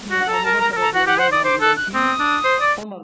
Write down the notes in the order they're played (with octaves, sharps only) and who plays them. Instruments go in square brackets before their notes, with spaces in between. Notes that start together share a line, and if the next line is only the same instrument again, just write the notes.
[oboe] F#4
[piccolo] F#5
[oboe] A4 [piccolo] A#5
[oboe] A#4 [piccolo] A5
[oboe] A#4 [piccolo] A#5
[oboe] A#4
[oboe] A4 [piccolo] A#5
[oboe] F#4 [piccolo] F#5
[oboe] G4 [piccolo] F#5
[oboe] C5 [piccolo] F#5
[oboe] D5 [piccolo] D#6
[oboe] C5 [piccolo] D6
[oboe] A4 [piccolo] F#6
[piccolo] F#6
[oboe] C4 [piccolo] D#6
[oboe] D4
C5
D5